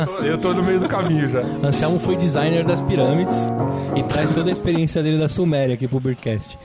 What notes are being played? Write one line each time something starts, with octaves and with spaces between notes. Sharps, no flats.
A#2 G#3 D#4
A#2 G#3 F#4
A#1 G#2 D#3
G#2 D#3 G#3 F#4
D#2 C#3 A#3
A#2 G#3 F#4
F#2 F#3 C#4 G#4 C#5
C#2 C#3 A#3 D#4 G#4
C#2 C#3 F#3 C#4
A#2 F#3 C#4 F#4 A#4
A#1 A#2 A#3 F#4
F#1 F#2 C#3 F#3
A#1 G#2 F#3 A#3 F#4
D#2 C#3 G#3 D#4
G#3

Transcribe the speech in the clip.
Eu, tô- eu tô no meio do caminho já. Anselmo foi designer das pirâmides e traz toda a experiência dele da Suméria aqui pro Beercast.